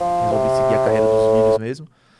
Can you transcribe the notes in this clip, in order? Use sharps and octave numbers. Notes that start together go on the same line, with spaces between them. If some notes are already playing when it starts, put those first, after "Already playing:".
Already playing: F3
C3
A2